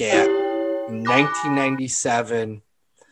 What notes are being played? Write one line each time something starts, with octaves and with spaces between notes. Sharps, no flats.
E4 G4 C#5 G5
G#5 B5 D6 F#6 A#6